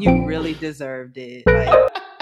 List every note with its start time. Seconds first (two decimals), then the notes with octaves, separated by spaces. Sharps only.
0.05 A#1 F3 C4 D7
1.46 A#1 A4 B4 F#6 A#6 D7
1.71 A#4 C5 D5 D#5 D#6 E6